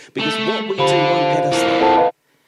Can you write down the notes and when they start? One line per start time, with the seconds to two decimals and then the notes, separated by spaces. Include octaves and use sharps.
0.20 A3
0.79 D3 F3 G4 B5
1.52 E3 A#3
1.80 F2 F#5 A5
1.97 B4 D#5 F5